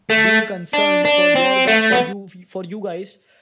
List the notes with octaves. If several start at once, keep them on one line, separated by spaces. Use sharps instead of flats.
A3
D4
D4
C4
A3
B3